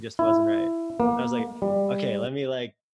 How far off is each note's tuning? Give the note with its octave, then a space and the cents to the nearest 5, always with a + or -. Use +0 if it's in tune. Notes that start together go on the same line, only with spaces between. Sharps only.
E4 +15
A#3 +30
G3 +15